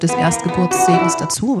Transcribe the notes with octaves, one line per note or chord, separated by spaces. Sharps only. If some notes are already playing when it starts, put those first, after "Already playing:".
Already playing: E3
B3
A#3
B3
F#4
F#4
E4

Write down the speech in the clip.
des Erstgeburtssegens dazu,